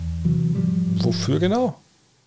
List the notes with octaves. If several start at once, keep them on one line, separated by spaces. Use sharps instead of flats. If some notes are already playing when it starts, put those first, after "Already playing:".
Already playing: E2
C3 E3 F#3
G#2 F3 G3
G#2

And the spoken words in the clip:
Wofür genau?